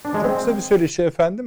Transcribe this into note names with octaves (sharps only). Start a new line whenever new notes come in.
D4
G#3
C4